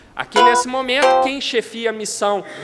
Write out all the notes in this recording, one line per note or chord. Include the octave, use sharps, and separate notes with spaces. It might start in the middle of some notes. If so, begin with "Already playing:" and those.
B3 F4 B4
F3 C4 G4 C5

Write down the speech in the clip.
Aqui nesse momento, quem chefia a missão